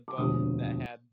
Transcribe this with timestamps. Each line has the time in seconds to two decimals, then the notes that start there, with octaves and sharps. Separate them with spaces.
0.08 D6
0.18 E1 D2 C3 F3 D#6